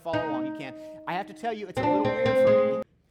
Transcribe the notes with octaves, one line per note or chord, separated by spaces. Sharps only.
D#4
C4
D4
C4
C4
G#3